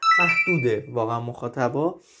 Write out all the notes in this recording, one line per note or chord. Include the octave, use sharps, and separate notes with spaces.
E6
B6
E7
D7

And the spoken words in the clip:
محدوده. واقعا مخاطبا